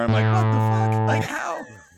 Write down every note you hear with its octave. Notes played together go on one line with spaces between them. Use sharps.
A2